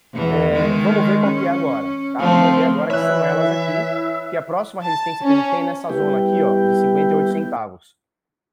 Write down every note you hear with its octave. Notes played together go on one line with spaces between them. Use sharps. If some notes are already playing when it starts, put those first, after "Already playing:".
E2 E3
D#3 G#3
C#4
F3 A3 C4
E3 E4 C#5 E5 F#6
A5
C#4
G3 B3 E4 G4 B4 G5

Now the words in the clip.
É, vamos ver qual que é agora, tá? Vamos ver agora que são elas aqui, porque a próxima resistência que a gente tem é nessa zona aqui, ó, de 58 centavos.